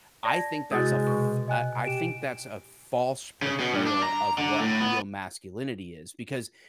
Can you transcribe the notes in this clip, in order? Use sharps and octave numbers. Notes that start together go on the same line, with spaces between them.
D5 A5 A#6
C3 G#3 E4 F#4 D#6 G6 A6
B2 C#6
D#5 G#5 F#6
G4 D7 E7
C#3
B2
G2
D4
A#5
D3
A2
B3